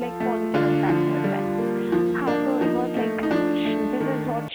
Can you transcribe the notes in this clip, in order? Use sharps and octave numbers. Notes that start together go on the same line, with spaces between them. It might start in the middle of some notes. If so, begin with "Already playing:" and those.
Already playing: F3 F4 A4
A3
D3 D4 F4
F3
G3
A#3
F3
A#3 D4
F3 D#4
A3
D#4
F3 D4
A3
D#3